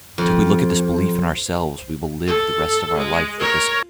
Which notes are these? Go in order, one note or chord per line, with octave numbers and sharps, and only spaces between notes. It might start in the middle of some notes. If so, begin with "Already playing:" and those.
F2
A4
G#3
A#4 C#5